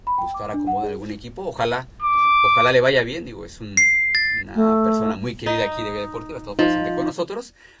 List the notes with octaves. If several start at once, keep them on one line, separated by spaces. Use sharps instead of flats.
B5
G5
D6
D4
F#5
G#4
D6
C7
A6
A3
D#4
F3 D#4